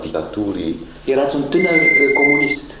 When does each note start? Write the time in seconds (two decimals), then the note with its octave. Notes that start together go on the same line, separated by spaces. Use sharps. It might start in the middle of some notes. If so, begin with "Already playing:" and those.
1.54 C7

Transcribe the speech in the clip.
dictaturii. Erați un tânăr uh, comunist